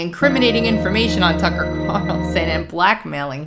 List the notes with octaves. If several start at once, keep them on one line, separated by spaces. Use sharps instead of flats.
D#2 F3 D#4 B6